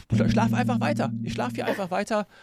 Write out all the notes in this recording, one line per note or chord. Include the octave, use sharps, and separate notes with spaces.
A#2 G3 A3 A#3